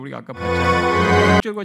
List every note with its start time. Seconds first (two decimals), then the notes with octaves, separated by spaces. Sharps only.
0.33 F2 B4 F#5 C#6 A6 D#7
0.82 F#2 G#3 F#5 C6 G6 B6